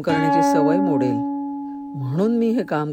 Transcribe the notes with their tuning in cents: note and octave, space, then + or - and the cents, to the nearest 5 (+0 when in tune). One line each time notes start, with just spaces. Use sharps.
C#4 +30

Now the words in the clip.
करण्याची सवय मोडेल. म्हणून मी हे काम